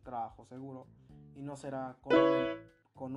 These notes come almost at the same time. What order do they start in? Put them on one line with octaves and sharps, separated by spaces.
B4 E4 C#5